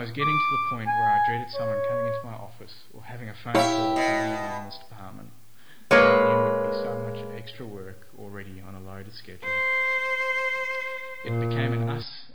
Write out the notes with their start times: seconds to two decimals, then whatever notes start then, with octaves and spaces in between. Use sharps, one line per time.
0.21 D6
0.87 G#5
1.55 C#5
3.55 E4 G4 C#5 E5 F5
3.96 B2
5.91 G#3 A#3 B4 C#5
9.43 C5
11.28 A#2